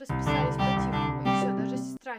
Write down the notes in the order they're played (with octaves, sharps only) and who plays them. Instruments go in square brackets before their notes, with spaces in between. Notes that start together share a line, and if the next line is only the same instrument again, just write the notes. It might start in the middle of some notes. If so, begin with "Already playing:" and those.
[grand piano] C2
[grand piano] C2 [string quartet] D3 D4
[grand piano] C2
[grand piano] C2 [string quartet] G3 G4
[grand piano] C2
[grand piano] C2 [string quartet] D3 D4
[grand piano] C2
[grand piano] C3 [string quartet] G3 G4
[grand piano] G3
C3
C3